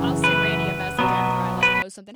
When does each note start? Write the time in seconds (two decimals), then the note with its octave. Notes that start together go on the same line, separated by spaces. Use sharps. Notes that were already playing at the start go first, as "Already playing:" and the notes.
Already playing: F#2 C#3 E3
0.24 B4
0.99 B2 F#3 B3
1.63 B4